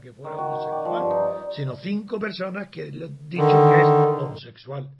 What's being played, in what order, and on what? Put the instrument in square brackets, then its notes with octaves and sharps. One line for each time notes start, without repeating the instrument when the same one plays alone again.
[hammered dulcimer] D#3
F#4
G5
D5
F3
G2
D#4
[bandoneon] D3 D#3